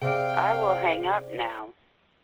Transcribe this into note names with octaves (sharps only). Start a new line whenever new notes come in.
C3 G#4 C5 D5 F5 G5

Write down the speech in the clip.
I will hang up now.